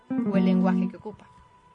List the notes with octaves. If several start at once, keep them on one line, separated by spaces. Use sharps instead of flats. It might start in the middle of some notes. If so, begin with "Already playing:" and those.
C4
A#3
G#3
F#3 A#3